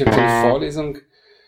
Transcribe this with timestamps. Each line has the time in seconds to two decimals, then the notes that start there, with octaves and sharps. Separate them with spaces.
0.07 A2
0.12 G#2
0.17 A#2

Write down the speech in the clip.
irgendeine so Vorlesung,